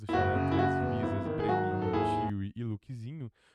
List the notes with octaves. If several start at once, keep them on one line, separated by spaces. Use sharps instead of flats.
E4
F#1 F#4
C#3
E4
F#1 F#4
E2
G#1 E4
D#3
G#4
F#3 F#4
G#2
A4
D#2 E4 G#4